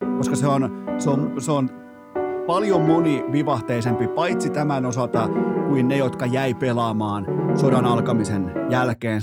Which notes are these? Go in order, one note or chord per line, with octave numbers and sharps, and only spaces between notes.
G3 B3
B3 D4
D4 F#4
E4 G4
D4 F#4
E4 G4
D4 F#4
F#3 A#3
E3 G3
F#3 A#3
E3 G3
D3 F#3
E3 G3
F#3 A#3
G3 B3
A#3 C#4
C#4 E4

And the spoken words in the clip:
koska se on, se on, se on paljon monivivahteisempi, paitsi tämän osalta kuin ne, jotka jäi pelaamaan sodan alkamisen jälkeen.